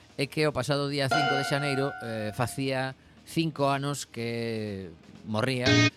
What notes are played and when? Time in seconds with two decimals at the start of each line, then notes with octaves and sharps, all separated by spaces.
1.11 F5 F#5
5.66 A#1 D#4 G#4